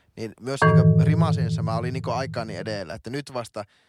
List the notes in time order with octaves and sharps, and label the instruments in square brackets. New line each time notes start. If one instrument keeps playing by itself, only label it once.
[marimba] F#2 A2 D#3 E3